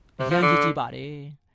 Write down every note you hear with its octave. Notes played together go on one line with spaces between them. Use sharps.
C3
F3
D3